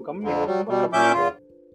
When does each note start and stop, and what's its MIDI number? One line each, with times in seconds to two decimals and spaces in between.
0.24 0.44 41
0.24 0.44 50
0.47 0.61 54
0.47 0.61 55
0.69 0.85 47
0.69 0.85 55
0.93 1.12 46
0.93 1.12 61
0.93 1.12 76
0.93 1.12 86
0.93 1.12 91
1.13 1.28 40
1.13 1.28 65